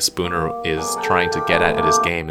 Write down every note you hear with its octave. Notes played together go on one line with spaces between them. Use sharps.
A#3
B2 F#3 G#4 D6
A4 A#4 F#5 G5
D#4 F4 G4 G5
G#3 A3 D4 E4
A2 C3 F3 A#3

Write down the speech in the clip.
Spooner is trying to get at at his game